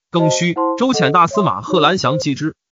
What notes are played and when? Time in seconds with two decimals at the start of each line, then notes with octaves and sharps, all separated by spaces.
0.18 F#4 C5 D#5 A5
0.56 E4 C5 F#5 A5 C6
0.93 A4 D#5 F#5
1.31 C#5 E5 C6
1.68 D#4 F#4 C#5
2.05 C5